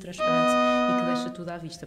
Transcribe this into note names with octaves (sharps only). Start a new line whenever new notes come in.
B3 D#5